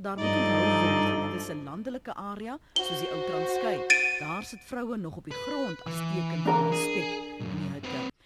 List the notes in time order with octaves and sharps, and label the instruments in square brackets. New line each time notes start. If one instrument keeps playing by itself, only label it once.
[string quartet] G2 D3 F3 [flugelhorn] D#4 [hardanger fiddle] D5 D#5
[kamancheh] F#4 C5 [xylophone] G7
[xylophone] A6 D7 D#7
[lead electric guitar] B4
E3
[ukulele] D4 A#4 A#5
[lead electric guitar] G#4
B1 F#2
C4 B4